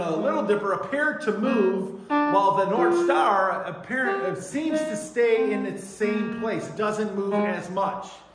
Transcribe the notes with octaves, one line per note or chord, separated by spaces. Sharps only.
G#3
A#3
D4
F4
G4
D#4
C4
A#3
G#3